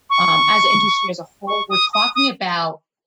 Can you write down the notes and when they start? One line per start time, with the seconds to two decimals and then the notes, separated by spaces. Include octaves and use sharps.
0.10 C#6
1.47 C#6
1.70 D#6
1.93 D#6
2.15 D#6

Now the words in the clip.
um, as an industry as a whole, we're talking about